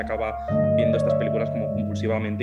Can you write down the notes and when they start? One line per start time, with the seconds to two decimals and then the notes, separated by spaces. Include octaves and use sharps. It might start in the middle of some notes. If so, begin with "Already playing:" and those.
Already playing: C#2 A3 F5
0.18 F5
0.48 G2 D3 F#3 A3 D#5
0.64 D#5
0.79 D5
0.93 C#5
1.09 E5
1.70 G2 D#3 G#3